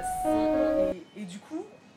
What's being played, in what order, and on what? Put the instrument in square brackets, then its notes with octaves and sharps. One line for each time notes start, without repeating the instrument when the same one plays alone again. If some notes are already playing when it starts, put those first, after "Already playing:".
Already playing: [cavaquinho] F#5
[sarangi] D#4
C#4